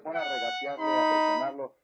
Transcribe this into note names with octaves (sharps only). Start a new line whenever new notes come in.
F#5
D#4 B5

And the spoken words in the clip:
pone a regatearle, a presionarlo.